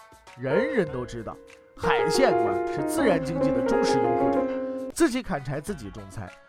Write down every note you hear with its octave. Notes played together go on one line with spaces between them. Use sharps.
A#4
C5
A#4
G#4
F#4
F4
F4
D#4
C#4
C4
C#4
C4
A#4
G#4
G#4
F4
C#4
C4